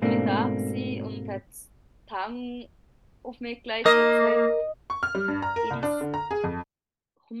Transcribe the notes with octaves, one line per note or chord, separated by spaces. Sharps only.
G#2 B2 A3 A#3 C4 D4
A#3 A#4 D#5
C#6
F6
G3
G2
A#5
A#4
C2
D4
D3
A#5
G#4
F2